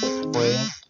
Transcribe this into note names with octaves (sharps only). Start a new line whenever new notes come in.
C4 G#4 C5
D#3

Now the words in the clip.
fue